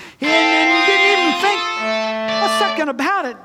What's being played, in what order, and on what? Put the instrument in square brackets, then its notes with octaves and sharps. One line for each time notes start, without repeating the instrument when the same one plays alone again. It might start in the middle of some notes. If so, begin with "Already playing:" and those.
[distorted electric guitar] C4 [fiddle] A4 F5
[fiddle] F4 D#6
[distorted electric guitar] A4
[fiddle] A3
[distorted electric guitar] D5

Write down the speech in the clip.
and, and didn't even think a second about it.